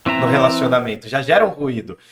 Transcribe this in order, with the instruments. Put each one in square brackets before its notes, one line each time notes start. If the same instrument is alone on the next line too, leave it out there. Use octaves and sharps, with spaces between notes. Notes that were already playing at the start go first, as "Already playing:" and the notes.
[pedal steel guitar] E3 C4 E5 A#5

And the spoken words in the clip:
no relacionamento, já gera um ruído.